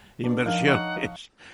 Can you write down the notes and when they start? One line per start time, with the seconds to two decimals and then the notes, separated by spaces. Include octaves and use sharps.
0.24 B2 D4
0.46 D#3 F3 F5
0.67 D#4 C#5 F#5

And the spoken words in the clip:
inversiones